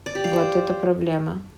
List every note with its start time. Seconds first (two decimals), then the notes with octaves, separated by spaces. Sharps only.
0.06 D5
0.15 G4
0.24 F5
0.33 C5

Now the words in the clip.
вот это проблема.